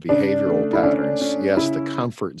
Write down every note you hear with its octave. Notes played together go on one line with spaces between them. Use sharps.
C#3 D4
A3
E4
C#4 D4
C#4
C#3 E4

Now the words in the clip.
behavioral patterns. Yes, the comfort